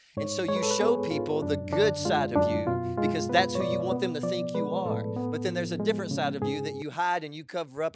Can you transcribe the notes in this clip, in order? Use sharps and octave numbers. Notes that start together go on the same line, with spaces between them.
G#2 C#5
G#3 C#5
B4
A4
B4
B3 G#4
G#2 F4
F#2 D4
D3 D4
G#3 F4
F#2 D4
B2 F4
G#3 F4
B3 B4
C#5
B2 D5
B3
F3 D5
G#3 B4
A2 A4
B3
F3
G#3
C#3
G#2 G#4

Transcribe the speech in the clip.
And so you show people the good side of you because that's who you want them to think you are. But then there's a different side of you that you hide and you cover up